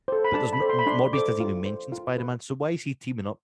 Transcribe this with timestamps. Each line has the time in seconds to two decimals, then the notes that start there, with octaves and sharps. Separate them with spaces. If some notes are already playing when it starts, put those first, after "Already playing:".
0.08 A4 C5
0.24 B5
0.34 D4 A5
0.53 B5
0.61 A4 C5
0.69 C6
0.79 B5
0.87 D4 C6
1.13 A4 C5 D6
1.40 F4
1.66 C5
1.92 F4
2.18 B4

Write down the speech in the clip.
but there's no Morbius doesn't even mention Spider Man, so why is he teaming up